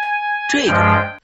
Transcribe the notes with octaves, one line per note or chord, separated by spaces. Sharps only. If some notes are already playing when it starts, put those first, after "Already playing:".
Already playing: G#5
G2 F3 G#3 G5